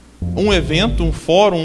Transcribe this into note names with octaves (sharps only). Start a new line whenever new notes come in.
F2
A#1
D3
G#1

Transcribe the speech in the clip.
um evento, um fórum,